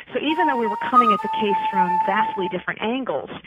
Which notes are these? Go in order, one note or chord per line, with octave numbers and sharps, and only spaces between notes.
A#5
D#6
A5